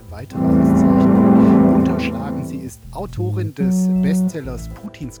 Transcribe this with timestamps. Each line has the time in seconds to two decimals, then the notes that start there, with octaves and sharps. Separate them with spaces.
0.33 E2 A2 E3 G3 A3 C4
2.84 E1
3.17 G#2
3.60 F#3
4.44 A1